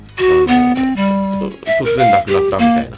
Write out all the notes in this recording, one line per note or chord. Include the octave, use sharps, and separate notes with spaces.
F#4
B3
C4
G3
E5
A#4
F5
G4
A#3